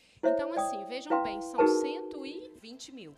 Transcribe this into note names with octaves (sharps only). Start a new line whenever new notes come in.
E4 C5 C#5 E5
D5 G5 D#6
E4 B4 F5 G5 C6
D#4 F#4 G#4 A#4 B4 A5